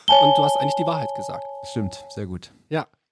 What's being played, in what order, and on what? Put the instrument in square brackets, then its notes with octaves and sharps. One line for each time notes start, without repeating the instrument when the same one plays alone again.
[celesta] C#5 G#5 A5 G7